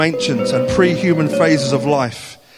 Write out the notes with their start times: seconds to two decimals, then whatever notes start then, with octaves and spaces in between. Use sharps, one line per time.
0.14 A#2 G3 B3 D#4 B4
0.39 C5
0.54 C5
0.92 A#2 F#3 A3 D4
1.33 C#5
1.73 D#3